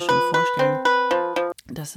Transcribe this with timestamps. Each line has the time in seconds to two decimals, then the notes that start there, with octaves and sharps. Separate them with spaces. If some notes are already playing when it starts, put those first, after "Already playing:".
Already playing: F3
0.09 B4
0.34 B4
0.59 C4
0.85 B4
1.11 F3
1.36 F3